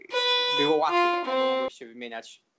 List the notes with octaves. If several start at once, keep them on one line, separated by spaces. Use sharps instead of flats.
B4
F4
C4